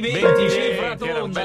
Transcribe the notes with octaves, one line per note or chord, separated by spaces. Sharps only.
A#4 C5 C#5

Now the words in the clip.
20, 20, cifra che era un tonda.